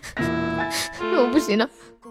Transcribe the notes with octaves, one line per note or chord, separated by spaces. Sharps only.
E1 A#2 E4 A#6
G#5 A6
A3 F4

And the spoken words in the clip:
我不行了，